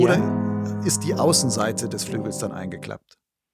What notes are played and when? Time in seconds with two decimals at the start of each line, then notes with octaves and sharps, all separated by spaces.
0.15 G#2 E3 G#3 B3
1.11 F#2 D#3 G3 C4 D#4
2.08 D3 G3 C4 D#4 F#4